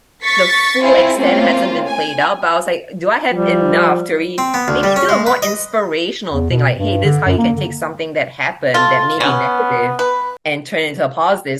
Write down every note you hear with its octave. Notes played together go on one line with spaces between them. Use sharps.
C#6 A6 B6 C#7
C4 E4 F4 G#4
A3 A#3 C4 C#4 F4
G#5
F3 G3
C4
B3
D2
G3
C#4
G#3
B4
D#5
E2
B2
G2
D3
F#2
A#3
D3
F4 A4
B3 C#4
B4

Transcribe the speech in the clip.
the full extent hasn't been played out, but I was like, do I have enough to re- maybe do a more inspirational thing? Like, hey, this is how you can take something that happened that may Yeah. be negative and turn it into a positive.